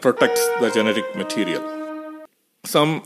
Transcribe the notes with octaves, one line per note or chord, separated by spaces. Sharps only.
A#4 F#5
C5
D#4